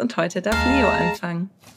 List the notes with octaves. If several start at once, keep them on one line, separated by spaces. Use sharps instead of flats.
D#2 G#3 F5 A5 A#5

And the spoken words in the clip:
Und heute darf Leo anfangen.